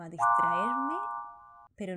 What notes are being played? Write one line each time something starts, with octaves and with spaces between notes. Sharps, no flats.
F5 G#5 A#5 C6 D6 F#6